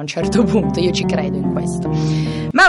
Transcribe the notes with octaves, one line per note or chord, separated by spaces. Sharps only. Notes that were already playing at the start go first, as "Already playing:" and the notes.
D2 G3
C3 G3
D2 F#3
C3 F3
D2 D#3
A#2 D#3